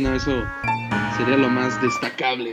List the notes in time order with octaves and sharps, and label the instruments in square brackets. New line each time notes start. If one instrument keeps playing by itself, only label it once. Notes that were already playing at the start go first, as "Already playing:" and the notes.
[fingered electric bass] D1 G1 [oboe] C#4
[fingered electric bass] A#2 [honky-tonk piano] A5 D7
[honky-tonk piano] D2 G#2 [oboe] D4
[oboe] D#4
D6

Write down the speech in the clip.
no, eso sería lo más destacable